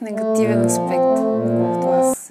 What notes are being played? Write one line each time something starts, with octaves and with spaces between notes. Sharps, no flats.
A3
A#2
F3
C4
A3
A#2
F3
C4